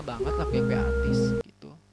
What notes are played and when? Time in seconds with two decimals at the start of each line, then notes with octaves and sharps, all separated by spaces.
0.19 G4
0.24 C2 G#4
0.51 B2 G#3 C4 A#4
0.79 C2
1.05 B2 G#3 C4